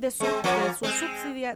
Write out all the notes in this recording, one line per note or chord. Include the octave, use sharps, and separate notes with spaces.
G#3 C4
F3 A#3 C#4
G#3 C4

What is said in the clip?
de su de su subsidia